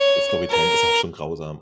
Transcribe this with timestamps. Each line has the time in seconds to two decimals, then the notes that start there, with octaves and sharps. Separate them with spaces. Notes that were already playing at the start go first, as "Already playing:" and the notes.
Already playing: C#5
0.50 A#4